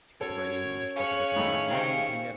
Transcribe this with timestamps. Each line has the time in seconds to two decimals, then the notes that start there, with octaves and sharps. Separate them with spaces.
0.21 F#2 A4 C#5
0.96 C#4 G#4 C#5 F5 F#6
1.36 A2 D#3 A3
1.71 C3 D#3 C4 C#6